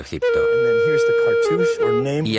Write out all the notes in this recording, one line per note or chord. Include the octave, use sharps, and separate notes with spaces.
B4
A#4
G#4
A#4
A#4
G#4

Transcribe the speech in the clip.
Egipto. Y